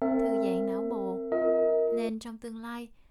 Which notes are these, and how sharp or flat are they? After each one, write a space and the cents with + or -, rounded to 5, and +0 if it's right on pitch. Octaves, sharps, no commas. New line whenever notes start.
C4 +10 A#4 -25 E5 +20
F4 +0 A#4 +0 D#5 +40